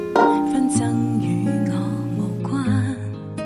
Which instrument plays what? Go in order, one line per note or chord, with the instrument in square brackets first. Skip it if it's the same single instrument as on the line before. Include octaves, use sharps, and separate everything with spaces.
[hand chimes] D4 G5 [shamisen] A#4